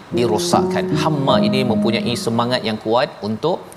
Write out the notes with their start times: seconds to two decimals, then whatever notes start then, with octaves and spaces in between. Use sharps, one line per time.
0.13 F3
0.53 F#3
0.91 D#3
1.29 G#2 D#5
1.67 G#2
2.06 F#3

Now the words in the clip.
dirosakkan. Hamma ini mempunyai semangat yang kuat untuk